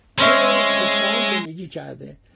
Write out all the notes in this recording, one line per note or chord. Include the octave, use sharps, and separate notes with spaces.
G#3 C4 C#4 E5